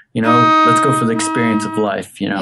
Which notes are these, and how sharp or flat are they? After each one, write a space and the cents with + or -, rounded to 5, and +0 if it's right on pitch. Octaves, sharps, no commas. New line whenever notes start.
D#4 +15
D#4 +40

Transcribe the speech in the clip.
You know, let's go for the experience of life, you know?